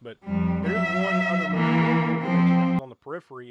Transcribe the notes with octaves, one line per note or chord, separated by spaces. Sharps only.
F2 G3
F#3 E5
E3 A#3
F3 C4